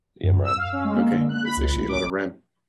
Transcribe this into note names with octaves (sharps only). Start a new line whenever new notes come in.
F#2
E6
F5
C#4
G#3
A#3
D3
F#6
B5
C#2
A1
D6